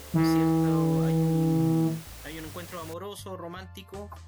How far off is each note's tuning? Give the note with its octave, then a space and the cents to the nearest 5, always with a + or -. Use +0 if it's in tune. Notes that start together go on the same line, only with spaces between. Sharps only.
E3 -30